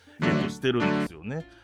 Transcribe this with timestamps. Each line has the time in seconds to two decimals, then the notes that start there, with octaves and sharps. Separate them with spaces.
0.22 D3 F#3 A3 D4
0.80 D3 F#3 A3 D4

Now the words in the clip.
えっとしてるんですよね。